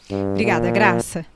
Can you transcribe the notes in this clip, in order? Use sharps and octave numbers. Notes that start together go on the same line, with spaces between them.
G2
A#2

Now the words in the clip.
Obrigada, Graça.